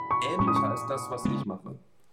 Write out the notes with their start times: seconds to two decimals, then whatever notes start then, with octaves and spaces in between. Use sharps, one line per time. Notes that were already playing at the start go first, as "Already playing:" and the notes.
Already playing: B5
0.11 C#6
0.39 A2 G#3 C#4 C#6
0.47 D#6
0.56 C#6
1.25 C#3 G#3 B3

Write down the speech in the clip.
ähnlicher als das, was ich mache.